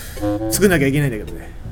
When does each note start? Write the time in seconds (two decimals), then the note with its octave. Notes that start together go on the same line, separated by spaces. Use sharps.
0.20 G#2
0.39 A2